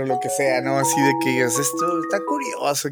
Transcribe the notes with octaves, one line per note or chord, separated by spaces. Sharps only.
G#4 F#5
C#5
E4
E4
B4 A#5
G#5
E4 A#5
E4
B4
B4 C#6
E4
D#6
E4
A#6
B4
G#4 B5
B4